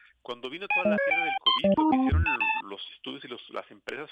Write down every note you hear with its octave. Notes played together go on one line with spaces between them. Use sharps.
G#5
G#3
C#5
G5
C6
G3
D#4
C4
E2
A5
A5